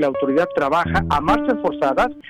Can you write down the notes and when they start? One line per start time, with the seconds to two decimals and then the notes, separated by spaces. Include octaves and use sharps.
0.14 C#5
0.85 E2
1.28 D4